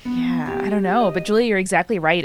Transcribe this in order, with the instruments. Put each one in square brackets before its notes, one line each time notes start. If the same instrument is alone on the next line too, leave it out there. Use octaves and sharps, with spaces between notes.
[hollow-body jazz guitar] B3
G4
D#5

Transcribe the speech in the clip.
yeah. I don't know, but Julia, you're exactly right.